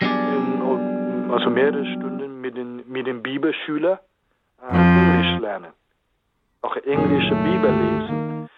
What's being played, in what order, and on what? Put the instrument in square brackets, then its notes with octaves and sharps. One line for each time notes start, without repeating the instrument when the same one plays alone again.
[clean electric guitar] F#3 G3 B3 D4 G#4 D5
[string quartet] F2 F3
[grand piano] F#1 A#2 D#3 [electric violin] C#4 G#4
[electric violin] A3
[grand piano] G#1 D2 G4
[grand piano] D#3 [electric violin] A#3